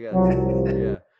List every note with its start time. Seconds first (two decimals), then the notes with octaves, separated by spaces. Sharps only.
0.12 C2 C3 F3 F#3